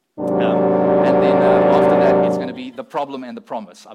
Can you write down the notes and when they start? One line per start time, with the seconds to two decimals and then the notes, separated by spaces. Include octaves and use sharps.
0.20 D#2 G#2 C3 F#3 D4